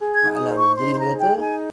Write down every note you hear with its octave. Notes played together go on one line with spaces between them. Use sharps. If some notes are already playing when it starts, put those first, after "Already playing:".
Already playing: G#4
G#6
D#4
D#6
C5
C#6
D#4 C6
C6
A#5
G#4
G5
D#4
G#5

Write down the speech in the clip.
alam. Jadi Nabi kata,